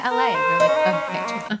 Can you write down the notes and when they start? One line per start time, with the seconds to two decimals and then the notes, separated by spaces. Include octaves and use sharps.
0.11 A#4
0.35 C5
0.60 C5 D#5
0.68 C#4
0.76 D#4
0.93 C#4
1.09 F#3
1.25 A#3